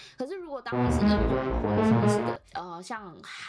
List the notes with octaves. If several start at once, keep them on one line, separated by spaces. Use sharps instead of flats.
B2
D#2
G#3
A1
C3
A#1
G#2
A3
A#2
G#3
A#2